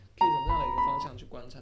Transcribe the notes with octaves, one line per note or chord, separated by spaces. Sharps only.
A#5
B5
B5